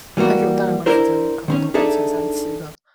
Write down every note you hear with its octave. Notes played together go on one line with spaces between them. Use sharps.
E3 G3 A#3 F#4
D4 E4 A#4 C5
D#3 C4 C#4
D4 D#4 G#4 A4 E5